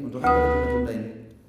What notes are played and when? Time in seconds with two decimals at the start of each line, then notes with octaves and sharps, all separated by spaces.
0.24 D2 B4 D#6